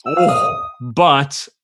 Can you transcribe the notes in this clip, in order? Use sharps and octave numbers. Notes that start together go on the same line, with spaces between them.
E6
F5
D#6